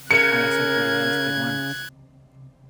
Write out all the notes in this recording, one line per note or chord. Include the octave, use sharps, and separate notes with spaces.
C#3 A#4 F#6 G#6 C#7